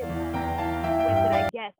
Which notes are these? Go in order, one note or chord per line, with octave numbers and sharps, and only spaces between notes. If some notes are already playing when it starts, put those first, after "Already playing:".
Already playing: E2 D5 F5
E3
E2 G5 A#5
E3 F5 A5
E3 E5 G5
E5 G5
G2
E5 G5
D5 F5